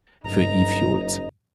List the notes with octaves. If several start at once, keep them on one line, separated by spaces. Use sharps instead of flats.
F#1 G2 D#4 A#5